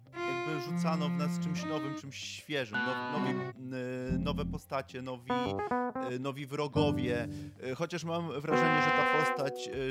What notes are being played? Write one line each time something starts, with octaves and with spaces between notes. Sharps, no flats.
F4
F3
D#4
B2 F#6
C3 G3 F#4
E1 F3 G#3 C4
B3
G2
G#4
B3
C4
E2 G2 D3 D4
B3 C4 F#4